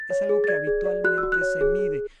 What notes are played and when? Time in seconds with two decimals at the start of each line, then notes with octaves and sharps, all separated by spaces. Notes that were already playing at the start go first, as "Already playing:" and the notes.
Already playing: A6
0.10 C#5
0.29 G#4
0.44 A6
0.48 D5 G#6
0.67 G#4
0.85 D5
1.04 F#4 F#6
1.18 E6
1.23 F#4
1.32 F#6
1.41 C#5
1.61 G#4
1.79 G#4